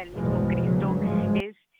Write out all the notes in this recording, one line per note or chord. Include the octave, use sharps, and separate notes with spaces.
B1 E2 G2 B2 F3 G#3
G1 G2 C#3 F#3
G#1 F3 G#3